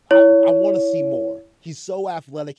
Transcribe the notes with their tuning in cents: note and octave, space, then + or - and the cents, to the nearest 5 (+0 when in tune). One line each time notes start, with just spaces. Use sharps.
E4 +10 C#5 +20